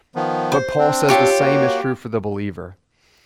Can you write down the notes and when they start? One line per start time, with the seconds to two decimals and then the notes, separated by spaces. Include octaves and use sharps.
0.15 D#3 F3 B3
0.52 C5
0.78 C4 D4
1.09 F4 G4 C#5 C#6
1.39 A#3 F#4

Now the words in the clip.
But Paul says the same is true for the believer